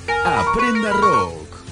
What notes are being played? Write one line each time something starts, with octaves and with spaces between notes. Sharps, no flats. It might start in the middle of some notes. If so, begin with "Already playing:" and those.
A#4 G#5
G#5
B5
C#6
B4 C#6
A#4
B4
A#4 B5
C#6
C#6